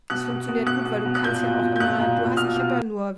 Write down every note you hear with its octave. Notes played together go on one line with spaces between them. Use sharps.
B2 F#6
B2
B2
B2 F#6
B2
B2
F#6
A#2 G6
A#2
A#2
G6
A#2 F#6
A#2
A#2
B2 F6
B2